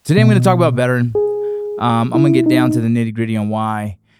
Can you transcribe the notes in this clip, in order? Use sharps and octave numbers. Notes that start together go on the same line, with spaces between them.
B2
G#4
E4
D#4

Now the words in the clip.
Today, I'm going to talk about veteran. Um, I'm going to get down to the nitty gritty on why,